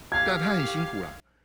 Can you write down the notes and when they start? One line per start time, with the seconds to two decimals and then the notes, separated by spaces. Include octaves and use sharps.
0.12 G4 F5 G#6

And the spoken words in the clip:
但他很辛苦啦，